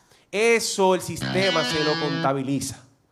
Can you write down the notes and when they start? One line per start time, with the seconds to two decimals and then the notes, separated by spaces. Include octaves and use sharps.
1.22 C2
1.42 B3
1.70 E3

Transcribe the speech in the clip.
eso el sistema se lo contabiliza.